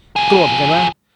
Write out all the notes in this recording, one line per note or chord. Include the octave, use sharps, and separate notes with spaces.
F3 G#4